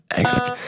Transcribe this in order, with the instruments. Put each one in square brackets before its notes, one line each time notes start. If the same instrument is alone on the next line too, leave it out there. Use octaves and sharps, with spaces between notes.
[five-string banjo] B3